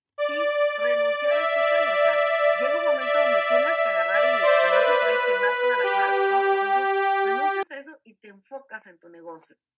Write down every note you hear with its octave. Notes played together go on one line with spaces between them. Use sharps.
D5
E5
D5
E5
D5
C5
B4
G4
G4